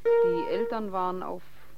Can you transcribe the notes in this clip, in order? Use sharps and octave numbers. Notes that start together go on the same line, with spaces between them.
A#4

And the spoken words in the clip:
Die Eltern waren auf